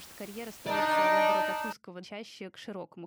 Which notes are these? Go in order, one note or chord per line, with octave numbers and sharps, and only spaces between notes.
D#4 D5 A5